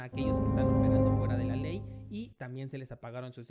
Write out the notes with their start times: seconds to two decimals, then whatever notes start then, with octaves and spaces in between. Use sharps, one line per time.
0.13 G#1 D2 C#3 G3 C4